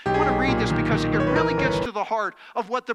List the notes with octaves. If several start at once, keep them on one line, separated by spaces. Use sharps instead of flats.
B1 G4
G#4
B1 G4
A#2
D#3
D#3
D#3
C#5
B4
E3 A#4
G1 C#5
B4